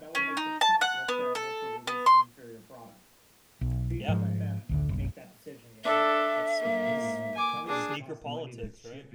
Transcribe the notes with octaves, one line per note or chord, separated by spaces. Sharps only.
C#4
D#4
A5
F#5
B3
A4
B3
C6
B1
G#2 F3
A1 D2 D3
F#1 B1
D4 A4 E5
A#3
G#5 D6
D4 G#4